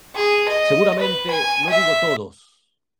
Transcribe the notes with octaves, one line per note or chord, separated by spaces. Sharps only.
G#4
D#5
B4
G#5
E5